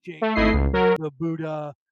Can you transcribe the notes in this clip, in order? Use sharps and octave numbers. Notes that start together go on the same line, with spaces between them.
A3
G#1 A3 E4 D#5 C7
C#2
F#3 A#4